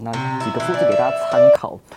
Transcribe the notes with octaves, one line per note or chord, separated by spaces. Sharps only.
C3
E4
E3
D5
E5
D5